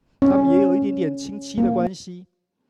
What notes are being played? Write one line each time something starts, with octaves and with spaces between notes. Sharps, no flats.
C#4
A#3